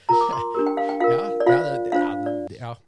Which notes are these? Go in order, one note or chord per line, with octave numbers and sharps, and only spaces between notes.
F4 A#4 A#5
D6
C6
D4 G4 A#4
G5
F5
G5
F4 A#4 F5
D5
F4 C5 F5
D4 F4 C5 F5
D5